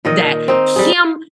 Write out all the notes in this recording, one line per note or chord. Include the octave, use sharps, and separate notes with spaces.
A#2 D#3 D#5
C4 D#4
G3 G#4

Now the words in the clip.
that. Him,